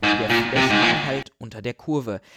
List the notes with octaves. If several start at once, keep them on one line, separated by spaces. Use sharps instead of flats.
G#2
A#2
C3
G#2
A#2